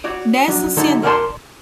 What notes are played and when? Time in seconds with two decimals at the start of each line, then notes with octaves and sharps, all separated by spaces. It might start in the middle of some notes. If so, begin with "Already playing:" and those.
0.04 F#4 C#5 D5
0.48 F#3 D4
0.77 D3 F#3 D#4 A4 C#5
1.03 A#4 C#5 D5 F5 A5 C6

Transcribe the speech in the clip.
dessa ansiedade?